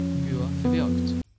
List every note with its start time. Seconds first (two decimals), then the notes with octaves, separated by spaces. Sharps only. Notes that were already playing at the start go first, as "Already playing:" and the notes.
Already playing: F2 F3 C#4
0.15 C#3
0.39 F2
0.65 F2 B3
0.89 F2